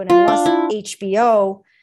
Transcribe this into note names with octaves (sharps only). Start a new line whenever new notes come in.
F4
D4
E4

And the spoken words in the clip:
and unless HBO